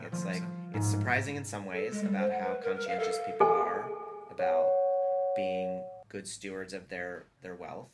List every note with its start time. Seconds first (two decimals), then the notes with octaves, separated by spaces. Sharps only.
0.12 F3
0.74 G#2
1.73 A4
1.91 G#3
2.04 G3
2.18 C5
2.30 F#5
2.42 B4
2.63 A#4
2.75 A#4
2.88 F5
3.00 A4
3.40 G#4 A4 G#5
4.39 C#5 F#5